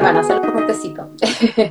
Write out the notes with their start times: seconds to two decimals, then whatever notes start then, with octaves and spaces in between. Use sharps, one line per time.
0.01 B3 F#4 G#4 G#5
0.15 G#4 G#5
0.29 F#4 F#5
0.43 D#4 D#5
0.58 D#4 D#5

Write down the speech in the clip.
Silvana, salud con un tecito.